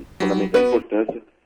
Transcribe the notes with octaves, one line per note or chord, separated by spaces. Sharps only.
F#3 G3
B3 F#4 B4